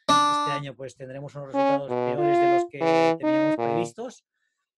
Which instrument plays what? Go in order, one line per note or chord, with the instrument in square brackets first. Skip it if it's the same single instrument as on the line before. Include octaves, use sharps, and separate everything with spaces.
[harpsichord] D4
[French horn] C#4
B2
F4
E3
D#4
A#2